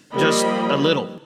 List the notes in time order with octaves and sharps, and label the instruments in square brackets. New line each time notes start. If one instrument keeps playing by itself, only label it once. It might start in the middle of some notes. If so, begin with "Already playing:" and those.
[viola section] F3 G3 A#3 D#5 B5